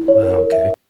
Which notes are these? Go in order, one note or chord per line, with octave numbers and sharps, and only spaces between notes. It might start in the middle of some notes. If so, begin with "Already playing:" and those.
Already playing: E4
C#5
A#4
A#4
E5